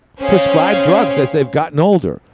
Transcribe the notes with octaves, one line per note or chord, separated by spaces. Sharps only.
C#4 G#4 C5 C#5 F5 G5